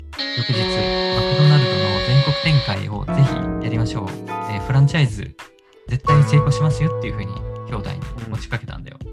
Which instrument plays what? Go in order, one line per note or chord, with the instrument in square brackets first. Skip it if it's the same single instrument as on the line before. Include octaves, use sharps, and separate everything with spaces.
[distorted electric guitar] G#3 [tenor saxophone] C#4
[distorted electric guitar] E3 C4 [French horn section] F#3 [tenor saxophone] C#5
[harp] F1 F3 C#4 B4 E5 B6
A2 F#3 G#3 A#3 D#4
A4 B4 F5 A5 D#6
[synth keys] A2 B4 C#6